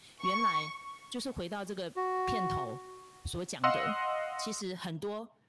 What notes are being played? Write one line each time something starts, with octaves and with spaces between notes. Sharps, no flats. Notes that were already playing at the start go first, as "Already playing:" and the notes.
C#6
F#4
D#5 F5 F#5 C6 E6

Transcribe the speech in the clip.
原来就是回到这个片头所讲的，其实很多